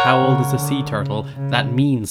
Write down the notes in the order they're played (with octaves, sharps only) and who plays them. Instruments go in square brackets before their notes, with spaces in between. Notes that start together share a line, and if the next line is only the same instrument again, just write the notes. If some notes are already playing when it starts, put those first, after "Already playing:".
Already playing: [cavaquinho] A#4 C#5 F#5
[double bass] C#3
D3
C#3
C#3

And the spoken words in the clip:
how old is a sea turtle, that means